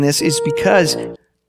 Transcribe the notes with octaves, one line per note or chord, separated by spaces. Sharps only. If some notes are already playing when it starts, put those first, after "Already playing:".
A#4
A#1